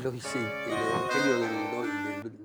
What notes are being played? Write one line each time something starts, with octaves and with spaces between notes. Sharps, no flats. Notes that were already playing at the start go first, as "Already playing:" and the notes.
C#3 G#3 C#4 D5
F#4 C5 D#5
B3 D#4 B4 C5
A#2 D4 A4 G5
D4